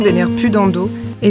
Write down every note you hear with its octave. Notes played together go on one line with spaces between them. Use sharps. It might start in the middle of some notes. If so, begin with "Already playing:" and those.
G#3
A#3